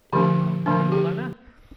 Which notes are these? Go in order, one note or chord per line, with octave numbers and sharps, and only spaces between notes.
D3 F3 A3 D4 G4
D3 F3 A3 D4
G4